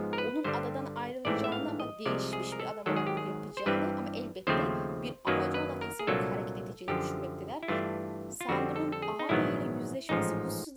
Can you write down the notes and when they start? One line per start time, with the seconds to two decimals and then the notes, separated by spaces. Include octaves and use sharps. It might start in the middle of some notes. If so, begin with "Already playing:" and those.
Already playing: G#2 F3 G#3 B3
0.13 A#4
0.18 B4
0.44 G2 D3 G3 C5
1.25 A1 G#2 E3 A3 C4 D5
1.44 E5
1.52 F5
1.80 D#5
2.06 C2 C3 F3 G#3 D5
2.33 G#4
2.52 A#4
2.60 A4
2.86 G#1 G#2 D#3 F#3 A4
2.96 G#4
3.07 G4
3.17 G#4
3.57 C5
3.66 G2 E3 G3 C4 B4
4.47 D#2 C#3 F3 A3 C4 C5
5.27 F#2 D#3 F#3 A#3 B4
5.54 B4
5.81 A#4
5.99 G#4
6.07 C2 A#2 F#3 A#3 D4 A4
6.88 F#2 D3 F3 G4
7.63 E4
7.68 G2 E3 A3 D4 F4
8.41 F4
8.49 F2 D3 G3 C4 F#4
8.76 A4
8.92 A4
9.02 G#4
9.19 D#4
9.29 A#1 G#2 D#3 F#3 B3 E4
10.09 A1 G#2 F3 D#4